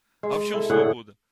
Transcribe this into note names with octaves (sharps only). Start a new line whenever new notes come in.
G#3
E4 A4
A2 D3 G#4 F#5